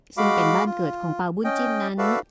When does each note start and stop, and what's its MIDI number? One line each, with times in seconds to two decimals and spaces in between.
0.17 0.64 56
0.17 0.64 66
0.17 0.64 77
0.17 0.64 83
0.17 0.64 86
0.65 1.19 65
1.44 1.87 61
1.44 1.87 75
1.44 1.87 79
1.98 2.19 66
1.98 2.19 69
1.98 2.19 71
1.98 2.19 74
1.98 2.19 76
1.98 2.19 77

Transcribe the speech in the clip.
ซึ่งเป็นบ้านเกิดของเปาบุญจิ้นนั้น